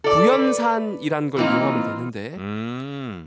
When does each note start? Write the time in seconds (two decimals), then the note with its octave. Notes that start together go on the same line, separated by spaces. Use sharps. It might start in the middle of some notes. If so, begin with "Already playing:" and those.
0.04 A4 D5
0.32 B4
1.37 E3 A#3 C4 D#4 F4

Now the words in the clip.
구연산이란 걸 이용하면 되는데 음.